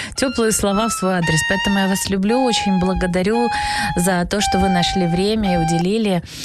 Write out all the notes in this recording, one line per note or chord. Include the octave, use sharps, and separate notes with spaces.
F6
E6
A#5
G#5
G#5
G5
G5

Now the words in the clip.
теплые слова в свой адрес. Поэтому я вас люблю, очень благодарю за то, что вы нашли время и уделили